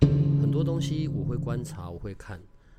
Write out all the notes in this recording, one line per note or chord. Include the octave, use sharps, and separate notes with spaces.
G#1 C#3 E3 F3